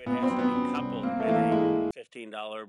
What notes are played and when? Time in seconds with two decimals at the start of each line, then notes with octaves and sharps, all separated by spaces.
0.06 A#2 B3
0.23 C4
0.31 F#3
0.39 B3
0.56 C#4
0.79 C2
1.03 A#3 C4
1.20 A3
1.28 E3 A#3
1.36 A3
1.52 G#3 E4